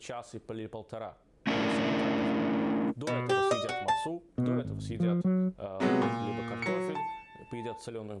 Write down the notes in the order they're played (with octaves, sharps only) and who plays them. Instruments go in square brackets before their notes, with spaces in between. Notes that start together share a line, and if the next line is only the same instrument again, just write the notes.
[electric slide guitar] A3 C#4 D4 E4 A#4
[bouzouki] B2
G4
D#5
F#4
A5
[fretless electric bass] B2
G#1
F3
F#3
[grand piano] C3 F#3 G#3 B3
A#2
F#3 C#7
A5